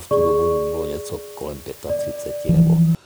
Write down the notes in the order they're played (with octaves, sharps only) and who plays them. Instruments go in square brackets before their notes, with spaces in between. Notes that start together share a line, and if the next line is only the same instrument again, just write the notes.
[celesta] G#4 D5 C#6
D5
[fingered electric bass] E3 F3